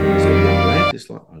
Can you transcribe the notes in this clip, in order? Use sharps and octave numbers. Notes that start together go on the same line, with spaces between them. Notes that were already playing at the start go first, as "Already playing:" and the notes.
Already playing: F2 D#3 G3
D5 F5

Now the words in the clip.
And as a young lad, it's like,